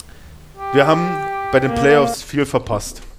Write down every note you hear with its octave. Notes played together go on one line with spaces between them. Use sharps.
G4
A#3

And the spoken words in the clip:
wir haben bei den Playoffs viel verpasst.